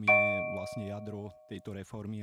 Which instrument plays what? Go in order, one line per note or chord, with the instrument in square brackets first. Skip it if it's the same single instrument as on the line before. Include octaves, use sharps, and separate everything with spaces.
[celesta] D#5 F#5 C#6 D7